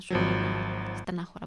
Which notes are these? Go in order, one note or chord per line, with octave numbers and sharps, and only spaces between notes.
G#1 F3 F#3